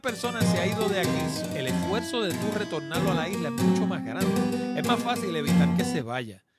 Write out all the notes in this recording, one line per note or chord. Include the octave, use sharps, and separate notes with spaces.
D5
D5
A#2 F3 G#3 D#5
D5
G#4
G4
F#4
E2 C3 D#3 G#3 F4
E4
D#4
D4
D#4
F2 C#3 F3 E4
E4
B2 G#3 E4
D#4
E4
D2 C#3 E3 B3
A#3
A#3
A#2 F#3 A3 C4
D#2 D3 G3 A#3
B3
B3
B2 G#3 A#3
B3
A#3
F2 C#3 F3
B3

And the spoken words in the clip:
persona se ha ido de aquí, el esfuerzo de tú retornarlo a la isla es mucho más grande. Es más fácil evitar que se vaya.